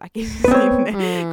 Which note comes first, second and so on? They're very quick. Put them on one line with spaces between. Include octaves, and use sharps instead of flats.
B4 B3 C4 C#5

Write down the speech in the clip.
väkisin sinne, Mm.